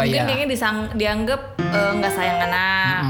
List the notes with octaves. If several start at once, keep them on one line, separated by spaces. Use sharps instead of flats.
F3
C#7
F4
G4
F5
A#4